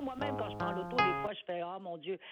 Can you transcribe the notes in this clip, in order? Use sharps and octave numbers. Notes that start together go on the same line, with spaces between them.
G#2
F3
C#3 G#4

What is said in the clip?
Moi-même, quand je prends l'auto, des fois, je fais ah mon Dieu.